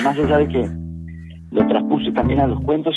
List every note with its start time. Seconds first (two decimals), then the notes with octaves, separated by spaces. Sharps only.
0.24 E2
1.60 A3 C4 D4
2.23 D#2 C3